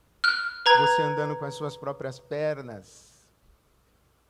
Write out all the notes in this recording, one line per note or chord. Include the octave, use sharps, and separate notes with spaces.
F6 F#6
B4 A#5 G#6